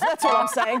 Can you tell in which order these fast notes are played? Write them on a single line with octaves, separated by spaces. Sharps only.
A5 C#6 E5 D#6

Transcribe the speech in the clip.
That's all I'm saying.